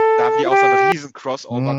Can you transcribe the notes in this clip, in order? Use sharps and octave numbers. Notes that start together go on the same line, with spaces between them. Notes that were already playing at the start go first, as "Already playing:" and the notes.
Already playing: A4
F4
G4